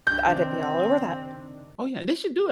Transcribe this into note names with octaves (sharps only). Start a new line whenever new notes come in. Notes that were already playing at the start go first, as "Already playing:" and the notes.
C2 G2 G6
F#1 C3 D#3 C4 D4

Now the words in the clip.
I'd be all over that. Oh yeah, they should do it.